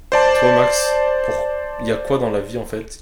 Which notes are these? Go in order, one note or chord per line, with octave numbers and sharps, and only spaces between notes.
C5 D5 A5